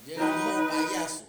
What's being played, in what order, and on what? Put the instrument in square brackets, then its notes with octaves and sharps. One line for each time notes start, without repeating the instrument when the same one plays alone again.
[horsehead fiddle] D#4 B4